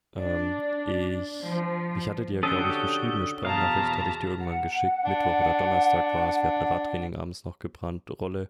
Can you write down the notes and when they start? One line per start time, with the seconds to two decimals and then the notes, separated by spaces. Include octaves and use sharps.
0.18 D4
1.42 F3
2.43 D3 C#4 F#4 G4 A4 D#6 G6
3.45 E2 B2 F5 A5 A#5
4.41 F#5
5.05 D4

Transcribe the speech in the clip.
Ähm, ich, ich hatte dir, glaube ich, geschrieben, eine Sprachnachricht hatte ich dir irgendwann geschickt. Mittwoch oder Donnerstag war es. Wir hatten Radtraining abends noch gebrannt, Rolle.